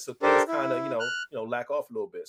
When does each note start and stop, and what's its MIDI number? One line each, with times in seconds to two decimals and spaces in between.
0.23 0.42 62
0.23 0.42 67
0.23 0.42 69
0.23 0.42 70
0.23 0.42 72
0.48 0.92 64
1.00 1.23 89
1.00 1.23 90